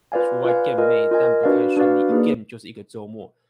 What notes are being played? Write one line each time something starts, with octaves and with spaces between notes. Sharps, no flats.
F4 B4 D5 F5 G#5
F4 B4 D5 F5 G#5
F4 A#4 D#5 G#5
F4 A#4 D#5 G#5
D4 F#4 B4 D5 F5
D4 F#4 B4 D5 F5
A#3 D#4 G#4 B4